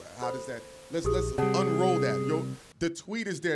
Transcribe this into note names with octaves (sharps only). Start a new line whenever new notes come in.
A4 C5 B5
A#1 G4 G#4 D#6
C3 G3 G#4 C#5 F#5 A5
A#4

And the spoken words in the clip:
how does that? Let's let's unroll that. Yo, the tweet is there.